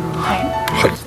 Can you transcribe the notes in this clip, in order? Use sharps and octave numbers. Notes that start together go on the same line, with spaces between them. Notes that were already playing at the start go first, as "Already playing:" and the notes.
Already playing: B2 F#3 A3
F#5
E5
A5
E2 E3 A3 B5